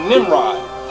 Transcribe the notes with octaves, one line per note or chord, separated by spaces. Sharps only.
F#4